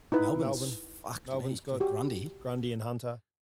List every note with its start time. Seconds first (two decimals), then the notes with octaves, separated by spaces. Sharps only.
0.12 D#4 E4 B4
1.80 F#4 G4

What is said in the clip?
Melbourne's Melbourne. fuck Melbourne's me. got- Grundy. Grundy and Hunter.